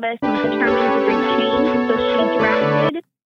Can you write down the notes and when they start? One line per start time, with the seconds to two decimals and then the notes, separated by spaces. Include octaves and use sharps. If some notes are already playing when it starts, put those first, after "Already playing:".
0.22 D4 G4 B4
0.44 A3
0.65 G4 A4 C#5
0.87 C#4
1.09 B3 A4 C#5
1.31 F#4
1.53 B3
1.74 B3
1.96 B4
2.18 E4
2.39 A3 B4 D5
2.61 D3